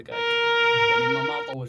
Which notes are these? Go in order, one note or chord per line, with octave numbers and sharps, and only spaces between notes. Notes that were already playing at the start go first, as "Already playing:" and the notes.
A#4